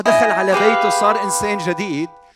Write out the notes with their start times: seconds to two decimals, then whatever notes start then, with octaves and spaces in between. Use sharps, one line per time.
0.05 E4 D#5 G#5
0.53 G4 G#4 B4 F5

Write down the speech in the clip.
دخل على بيته صار إنسان جديد